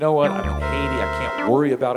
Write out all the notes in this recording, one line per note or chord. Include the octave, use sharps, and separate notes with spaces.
G3 F4 D6
D2
A#4 C5 E5
D4